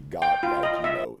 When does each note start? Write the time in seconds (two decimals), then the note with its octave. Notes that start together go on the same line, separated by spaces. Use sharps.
0.22 G5
0.43 F4
0.63 D#5
0.84 E5